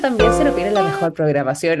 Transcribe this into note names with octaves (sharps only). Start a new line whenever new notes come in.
A1 F3 B4 D6
G4 D6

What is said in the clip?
también se nos viene la mejor programación.